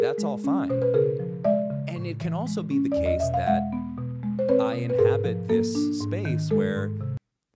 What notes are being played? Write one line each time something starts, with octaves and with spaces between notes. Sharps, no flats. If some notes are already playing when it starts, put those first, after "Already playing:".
Already playing: G#4 A#4
G#3
C#4
B2 C5
B4
C#3 G#4 A#4
F3
G#3 D5 E5
C#3
A2
E3
G#3
C#4
E2 D5
D#5
B2 E5
F5
G#3 E5 F#5
B3
B2
G#3
C5
C4 B4 C#5
B2
B4
G#2 G#4 A#4
F3
A#3 A4
D4
G#2
D#3
G#3 A4
G#2
C3